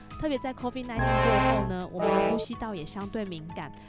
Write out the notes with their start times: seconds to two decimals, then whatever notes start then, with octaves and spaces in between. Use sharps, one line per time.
0.97 A1 B2 G#3 A3 C4 G#6
2.00 E3 G3 A4 D#5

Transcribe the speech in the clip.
特别在 COVID-19 过后呢，我们的呼吸道也相对敏感，